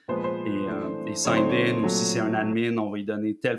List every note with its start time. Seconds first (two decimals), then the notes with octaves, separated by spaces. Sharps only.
0.08 A#2 F3 G#3 B3 C5
0.16 B4
0.24 C5
0.67 E3 A3 D4
1.25 D3 F#3 A3 C4 D#4 C#5
1.37 C5
1.49 C#5
1.82 A#2 F#3 A3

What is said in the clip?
est, euh, est signed in ou si c'est un admin, on va lui donner telle